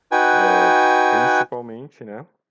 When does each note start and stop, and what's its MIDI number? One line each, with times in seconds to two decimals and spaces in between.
0.12 1.42 63
0.12 1.42 66
0.12 1.42 71
0.12 1.42 79
0.12 1.42 80